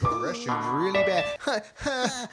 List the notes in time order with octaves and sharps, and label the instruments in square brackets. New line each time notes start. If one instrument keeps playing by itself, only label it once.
[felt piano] D6
[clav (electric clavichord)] B2 D3
[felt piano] D5 [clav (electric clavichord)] E5
[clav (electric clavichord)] A5